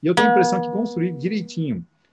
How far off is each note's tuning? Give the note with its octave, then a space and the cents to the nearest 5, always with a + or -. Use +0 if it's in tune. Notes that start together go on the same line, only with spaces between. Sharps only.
B3 -45